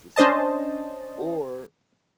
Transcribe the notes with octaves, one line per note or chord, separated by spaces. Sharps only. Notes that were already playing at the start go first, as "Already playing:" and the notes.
C#4 D4 C5 D#5 A5